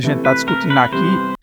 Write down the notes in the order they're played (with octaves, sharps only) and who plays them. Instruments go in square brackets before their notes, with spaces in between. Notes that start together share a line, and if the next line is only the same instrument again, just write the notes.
[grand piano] C3 E3 A3
[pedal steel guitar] B4
A#4
B4
[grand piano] C3 E3 G3 B3 [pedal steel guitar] C5